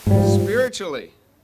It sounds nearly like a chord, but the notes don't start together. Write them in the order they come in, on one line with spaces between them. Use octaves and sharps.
G#2 G3 F3